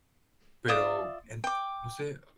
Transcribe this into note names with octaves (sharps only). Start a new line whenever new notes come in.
F4 D5 E5 D#6
G5 D6